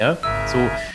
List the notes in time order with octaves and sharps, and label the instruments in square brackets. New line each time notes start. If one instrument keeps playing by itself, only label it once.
[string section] G#1 [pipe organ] C#3 A#4 G#5 [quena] E5 [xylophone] E6